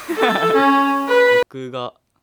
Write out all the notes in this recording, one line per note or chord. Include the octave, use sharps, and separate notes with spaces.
A4
C#4
B4